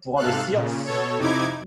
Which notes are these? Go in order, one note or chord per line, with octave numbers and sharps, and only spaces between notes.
G#2 C3 A4 F5 F#6
A#2 C#3
B2 A4 C#5
F2 C3 D#4 E4 D6 G#6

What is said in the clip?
pour investir. Et